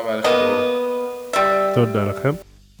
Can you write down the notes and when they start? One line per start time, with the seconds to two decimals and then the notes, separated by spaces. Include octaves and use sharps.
0.24 A#3 B3 D#5
1.33 G3 E5